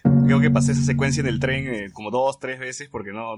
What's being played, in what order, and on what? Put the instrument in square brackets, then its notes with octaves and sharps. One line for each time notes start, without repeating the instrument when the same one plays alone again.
[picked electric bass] E1 C#3 F#3 A#3